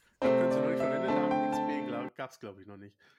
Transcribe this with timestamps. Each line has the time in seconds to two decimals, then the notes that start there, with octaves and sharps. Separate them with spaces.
0.22 C3 A3 C4 C5
0.51 D5
0.80 E5
1.08 D3 A3 C4 A5
1.31 G5
1.52 A5